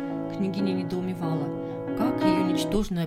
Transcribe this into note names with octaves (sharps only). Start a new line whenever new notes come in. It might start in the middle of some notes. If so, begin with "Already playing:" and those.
Already playing: E3 C#4
A2
E3
A2
B2 C#4
B2
B2
B2
E3 C#4
A2
E3
A2
B2 C#4
D#4
B2 C#4
B2 D#4
B2 C#4
E3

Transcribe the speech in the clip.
Княгиня недоумевала. Как ее ничтожная